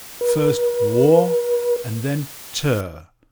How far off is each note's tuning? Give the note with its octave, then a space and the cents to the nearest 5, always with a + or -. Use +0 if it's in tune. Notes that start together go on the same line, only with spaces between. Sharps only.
B4 -45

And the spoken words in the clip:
First war, and then ter